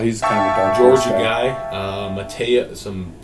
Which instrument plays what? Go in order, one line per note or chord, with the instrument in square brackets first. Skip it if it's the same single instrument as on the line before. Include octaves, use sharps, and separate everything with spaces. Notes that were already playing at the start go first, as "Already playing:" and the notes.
[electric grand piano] E5 F5 G5 A5 C#6 E6